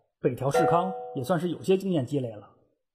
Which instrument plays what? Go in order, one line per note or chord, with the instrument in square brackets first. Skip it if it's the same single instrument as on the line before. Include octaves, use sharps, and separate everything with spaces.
[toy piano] B4 E5 F#5